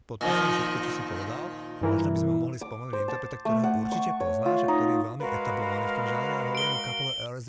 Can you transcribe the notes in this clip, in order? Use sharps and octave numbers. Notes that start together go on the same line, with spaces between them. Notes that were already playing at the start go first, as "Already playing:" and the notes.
A#2 D#3 F3
G2 E3 E4 A#4
D6
C5
A5
A3
F#5
C#6
C#5
F4
D#4
G#3 F#4 A#4 B4 F5
D7 G7